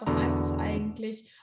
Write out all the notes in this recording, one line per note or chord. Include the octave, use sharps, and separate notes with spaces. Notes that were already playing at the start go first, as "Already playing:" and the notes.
E2 B2 D3 A#5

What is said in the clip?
Was heißt das eigentlich?